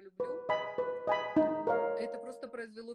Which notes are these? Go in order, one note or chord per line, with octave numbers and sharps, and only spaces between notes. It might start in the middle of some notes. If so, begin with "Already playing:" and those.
B4
D#5 G#5 B5
B4
D#5 G#5 B5
D#4
A#4 C#5 F5